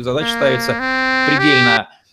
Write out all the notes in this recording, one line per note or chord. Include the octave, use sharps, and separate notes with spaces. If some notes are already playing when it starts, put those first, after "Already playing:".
A#3
C4
G4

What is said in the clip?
задача ставится предельно